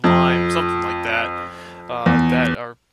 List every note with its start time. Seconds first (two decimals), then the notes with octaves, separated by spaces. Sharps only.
0.04 F2
2.06 E2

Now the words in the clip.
Lime, something like that, uh, that are